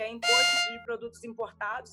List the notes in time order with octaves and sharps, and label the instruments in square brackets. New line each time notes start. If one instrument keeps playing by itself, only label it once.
[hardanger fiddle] F5